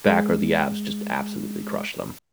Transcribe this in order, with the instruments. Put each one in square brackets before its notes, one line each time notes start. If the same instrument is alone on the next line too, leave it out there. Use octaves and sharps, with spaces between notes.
[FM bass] G#3